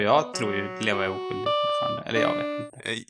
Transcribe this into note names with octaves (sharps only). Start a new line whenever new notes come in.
B3
F#3
F#4
D5
D4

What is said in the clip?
Jag tror ju Deleva är oskyldig fortfarande. Eller jag vet inte.